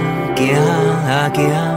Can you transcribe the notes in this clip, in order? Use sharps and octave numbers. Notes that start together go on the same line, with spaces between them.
F4
F4
F#4
G#4
A4
G#4
F#4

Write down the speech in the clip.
行啊行，